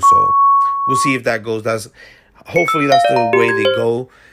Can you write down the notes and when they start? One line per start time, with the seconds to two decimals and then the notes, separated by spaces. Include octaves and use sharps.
0.03 C#6
2.56 C#7
2.68 E6
2.92 F5
3.05 D5
3.16 A#5
3.33 G4
3.49 G#6
3.65 C5